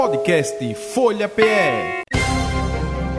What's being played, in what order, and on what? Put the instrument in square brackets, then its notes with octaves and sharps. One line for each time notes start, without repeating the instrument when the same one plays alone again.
[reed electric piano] G#4 E5
[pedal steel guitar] F4 F#4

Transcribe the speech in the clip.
Podcast Folha PE.